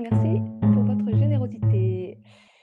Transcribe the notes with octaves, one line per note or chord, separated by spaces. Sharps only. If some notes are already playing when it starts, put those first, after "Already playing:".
A2 A3
A2 G#3
A2
A2